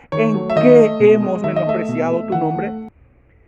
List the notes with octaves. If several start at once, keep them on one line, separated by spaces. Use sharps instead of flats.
D#3 C#5
F#3 A3
E5
D#3 D#5
A3
B2
G#3
D#3 E5
D#5
A3 E5
B2
A3
D#3 F#5
A3